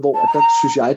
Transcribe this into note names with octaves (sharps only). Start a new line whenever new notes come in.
A5
A#5
A#5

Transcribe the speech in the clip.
hvor at der synes jeg,